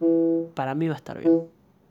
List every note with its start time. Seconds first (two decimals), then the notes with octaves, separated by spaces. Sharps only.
0.01 E3
1.24 E3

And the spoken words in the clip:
para mí va a estar bien.